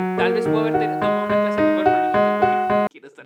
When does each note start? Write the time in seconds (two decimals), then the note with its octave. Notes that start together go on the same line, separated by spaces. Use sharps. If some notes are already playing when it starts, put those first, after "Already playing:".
Already playing: F#3
0.18 A#3
0.46 D#3
0.74 F#4
1.02 G#3
1.29 G#3
1.58 D#4
1.86 F#4
2.14 G#3
2.42 F#4
2.70 G#3